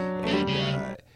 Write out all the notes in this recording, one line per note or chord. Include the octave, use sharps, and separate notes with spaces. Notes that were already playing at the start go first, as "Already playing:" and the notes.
Already playing: F#3 D4
C#3 A3
D3 G3
C#3